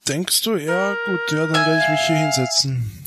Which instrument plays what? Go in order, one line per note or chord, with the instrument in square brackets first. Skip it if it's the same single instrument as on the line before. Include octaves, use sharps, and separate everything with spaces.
[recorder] A#4
[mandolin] E5 G#5
[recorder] F5